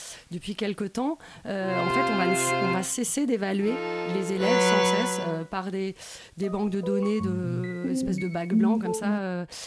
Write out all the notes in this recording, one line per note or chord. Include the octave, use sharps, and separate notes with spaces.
C3 F4 C5
F3 D#4 A4
F#3 B4
D#5
B4
C#6
G#2
B2
B6
C4
F#3
C#7
A3
A4
G#3